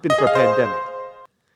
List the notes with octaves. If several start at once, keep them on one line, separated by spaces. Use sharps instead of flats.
D#5
G#4
F5
C5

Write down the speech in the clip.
been for a pandemic.